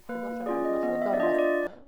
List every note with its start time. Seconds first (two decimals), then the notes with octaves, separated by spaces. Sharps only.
0.09 A#3 B4
0.46 C#4 F4 G#4 D5
0.65 D#5
0.83 B3 D#5
1.02 E5
1.13 D5
1.20 D4 F4 D#5
1.39 D5